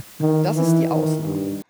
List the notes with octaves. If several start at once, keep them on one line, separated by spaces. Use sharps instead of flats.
D#3
E3
D#3
G2